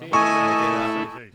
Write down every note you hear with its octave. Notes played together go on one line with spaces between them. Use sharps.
A3 E4 D#5 G#5 C#6